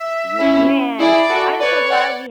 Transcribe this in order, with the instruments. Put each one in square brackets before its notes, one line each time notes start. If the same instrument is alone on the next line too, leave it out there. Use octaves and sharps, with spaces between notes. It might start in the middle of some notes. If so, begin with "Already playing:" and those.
Already playing: [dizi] E5
[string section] C#4 E4
[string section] E4 G#4 [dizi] D5
[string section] F#4 A4
[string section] B4 D5 [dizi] C#5
[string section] D5 F#5